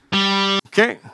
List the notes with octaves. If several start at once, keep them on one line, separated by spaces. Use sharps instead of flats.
G3